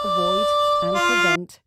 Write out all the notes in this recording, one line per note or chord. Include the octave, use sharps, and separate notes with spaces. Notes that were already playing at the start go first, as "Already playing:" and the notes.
Already playing: D5
F4